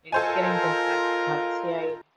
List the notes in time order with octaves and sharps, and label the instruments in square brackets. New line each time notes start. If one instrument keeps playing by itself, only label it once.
[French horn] F4 [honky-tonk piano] A4 C5 G#5 [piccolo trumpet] A#4 [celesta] D#5 G6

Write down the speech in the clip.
quiere intentar, a ver si hay